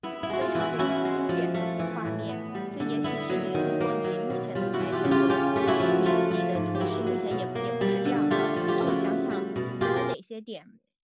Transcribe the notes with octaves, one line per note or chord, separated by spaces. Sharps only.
B3 E4
E4
G#3 F#4
F4
E3
E4 F#4
C#4 E4 F#4
G#3
F3
A3
E3
A2
B3
G3
D3
B3 E4
F#3
D#3
A#3
F#3
B2
G3 F4
E4 F#4
E3
F4 G4
C#3
F4 G4
C#4 F4 G4
A3 G4
E4 F#4
F3
A3 F4
F3
G#2
G4
A#3 E4 F#4
F#3
B2
A#3
G3
D3
A3 F4 G4
F3
F4 G4
C#3
E4 F#4
B3
G3
B2
G#3 F4 G4
A#4